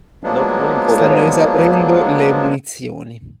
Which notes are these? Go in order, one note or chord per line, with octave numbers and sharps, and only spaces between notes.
F3 F#3 G#3 A#3 B3 D4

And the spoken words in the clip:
non, non impoverendo. Stanno esaurendo le munizioni.